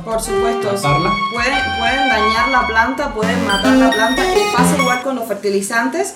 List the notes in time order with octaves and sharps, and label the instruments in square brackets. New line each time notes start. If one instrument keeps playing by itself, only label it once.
[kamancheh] G4
C#6
G5
C#6
[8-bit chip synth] F#2
G6
C4
A#6
F#4
G#4
F2
C#6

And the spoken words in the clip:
por supuesto. ¿Matarla? Pueden, pueden dañar la planta, pueden matar la planta. Y pasa igual con los fertilizantes.